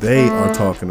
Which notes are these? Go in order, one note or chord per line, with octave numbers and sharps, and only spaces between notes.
A3